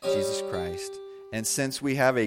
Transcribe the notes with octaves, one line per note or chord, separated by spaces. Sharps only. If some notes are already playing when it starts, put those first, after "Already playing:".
G3 C#4 G4 C#5 D#5
G4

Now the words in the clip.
Jesus Christ. And since we have a